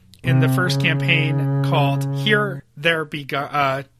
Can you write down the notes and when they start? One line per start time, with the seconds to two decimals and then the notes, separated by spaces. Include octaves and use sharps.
0.26 C3
0.70 C#3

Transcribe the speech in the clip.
in the first campaign called Here There Be uh,